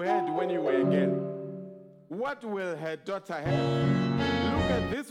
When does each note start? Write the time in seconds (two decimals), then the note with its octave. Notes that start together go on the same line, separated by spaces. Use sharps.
0.05 F4 F#5 G5 B5
0.36 G4 G#4 C5 C#5
0.66 C#4 F#4 G4 C5 E5
0.83 D3 F#3 D5
3.46 A#2 C#3 C#4 E5
3.82 C#3 F#3 A#3
4.18 F2 C#4 A4
4.56 F1 F#2 B2 D#5